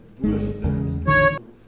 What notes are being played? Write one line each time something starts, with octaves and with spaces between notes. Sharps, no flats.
G1 G#3
E2 C#3 G#3
A1 D3 D#3 C#5